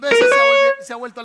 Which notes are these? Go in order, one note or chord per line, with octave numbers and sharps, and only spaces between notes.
A#4
B4
C#5